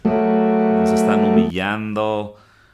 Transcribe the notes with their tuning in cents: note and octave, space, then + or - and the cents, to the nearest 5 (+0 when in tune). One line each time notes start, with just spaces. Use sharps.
F#3 +0 A3 +0